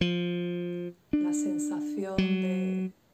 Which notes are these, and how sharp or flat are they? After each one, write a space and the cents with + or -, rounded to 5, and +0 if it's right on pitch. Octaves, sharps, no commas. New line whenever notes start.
F3 +10
D4 +20
F#3 +20